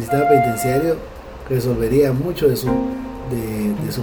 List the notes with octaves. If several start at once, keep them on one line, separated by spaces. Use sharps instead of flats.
F5
A1
F#1 A#3 C4
D#3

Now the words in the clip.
sistema penitenciario resolvería mucho de su, de, su